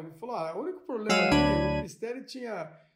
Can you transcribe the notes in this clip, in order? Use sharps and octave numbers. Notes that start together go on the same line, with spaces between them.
F#3 G#3 F5 F#5 E6 D#7
D2 F#3 D4 B5 G#6 D#7